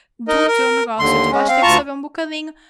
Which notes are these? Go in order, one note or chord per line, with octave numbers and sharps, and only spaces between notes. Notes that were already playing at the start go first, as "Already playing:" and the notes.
D#4 A#4 D#5
A#4
D#2 D3 C6
G#3 C#4
C4 F5
D2 F4 A5 A#5 C#6